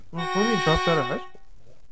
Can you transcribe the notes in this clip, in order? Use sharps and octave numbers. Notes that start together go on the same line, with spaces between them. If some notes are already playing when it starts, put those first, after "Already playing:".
F#4 G5 A#6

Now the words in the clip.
Well, homie dropped out of high school.